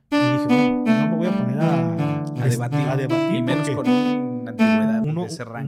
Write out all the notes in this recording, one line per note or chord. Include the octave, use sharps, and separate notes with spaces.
D4
B3
A3
G3
E3
D3
B2
D3
E4
D4
B3
A3